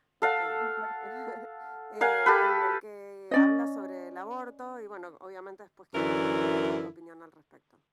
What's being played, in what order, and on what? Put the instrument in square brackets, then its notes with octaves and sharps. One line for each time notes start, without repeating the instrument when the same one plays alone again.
[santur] A4 F5 F#5
A#4 F5 F#5 G#5
G4 A4 B4
[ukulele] C#4 D5 D#5
[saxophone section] F#2 D3 E3 E4 A#4